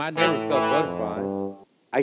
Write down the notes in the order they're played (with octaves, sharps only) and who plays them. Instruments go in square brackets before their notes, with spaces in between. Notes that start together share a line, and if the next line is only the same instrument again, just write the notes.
[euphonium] A2 [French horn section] E3
[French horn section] E3
[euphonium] F2
G2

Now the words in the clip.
I never felt butterflies. Hay